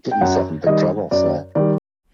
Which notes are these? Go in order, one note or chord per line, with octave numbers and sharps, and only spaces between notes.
G5
F#2 F#5
D#3 G3 D#5
F#2 D5
D#3 G3 D5